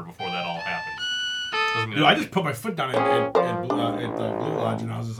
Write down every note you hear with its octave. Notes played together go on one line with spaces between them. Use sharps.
G5
A5
F#6
A4 D#6
A#2 C4 C#4 G#4 C#5
F3 A#4 C5 D5
D#2 G#2 D4
A1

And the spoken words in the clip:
before that all happened. Doesn't mean Dude, I just put my foot down at at at, Blue- uh, at the Blue Lodge, and I was just